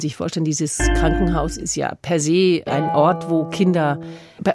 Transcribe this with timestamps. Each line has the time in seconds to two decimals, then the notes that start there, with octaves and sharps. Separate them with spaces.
0.80 G#1 D4 F4 G6
2.67 E3 D5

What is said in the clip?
sich vorstellen, dieses Krankenhaus ist ja per se ein Ort, wo Kinder, bei